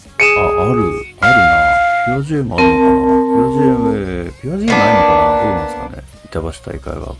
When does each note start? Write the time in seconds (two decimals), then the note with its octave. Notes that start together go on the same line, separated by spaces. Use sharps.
0.20 G#4 C#7 D#7 E7
1.23 F5 F6
2.58 C4 A#4 A5
4.68 A#3 B3 D4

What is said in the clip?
あ、ある、あるな。ピュア J もあるのかなピュア J、ピュア J ないのかなどうなんですかね板橋大会は。